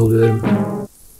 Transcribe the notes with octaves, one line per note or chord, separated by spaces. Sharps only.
G4
A2 C3 D#3 G3 G#3